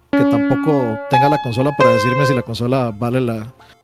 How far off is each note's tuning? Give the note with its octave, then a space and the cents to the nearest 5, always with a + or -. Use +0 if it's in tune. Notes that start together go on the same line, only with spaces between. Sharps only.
C#4 +30
G#5 +25
C5 -20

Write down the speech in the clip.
que tampoco tenga la consola para decirme si la consola vale la,